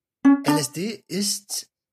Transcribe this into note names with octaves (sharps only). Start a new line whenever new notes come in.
C#4
D4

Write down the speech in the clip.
LSD ist,